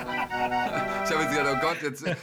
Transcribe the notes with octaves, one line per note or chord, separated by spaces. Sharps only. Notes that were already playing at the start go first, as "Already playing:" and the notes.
Already playing: B2
G5 B5
B2 F#5 A#5
F#5 A#5
G3 E5 G5